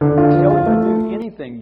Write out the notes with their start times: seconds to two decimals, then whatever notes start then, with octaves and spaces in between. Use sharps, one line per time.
0.01 D3
0.18 F4
0.34 F3
0.51 F4
0.66 A3